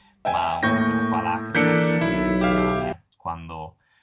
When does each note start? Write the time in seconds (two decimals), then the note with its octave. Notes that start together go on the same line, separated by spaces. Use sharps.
0.25 E5 G5 G#5
0.63 A2 A#3 C#6 G6 A#6
1.55 E3 A#3 D4 A4 G6 B6 C#7
2.01 B1 E4
2.41 G4 E5 F5